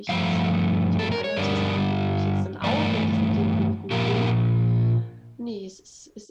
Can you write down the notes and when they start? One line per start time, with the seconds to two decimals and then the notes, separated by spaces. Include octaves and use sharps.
0.09 G2 F3 A3 F5
0.99 A4
1.12 A#4
1.24 C#5
1.37 G2 D3 G3 A#4 D5
2.64 G2 E3 A3 A#4 D5
3.91 A#2 F3 G4 A#4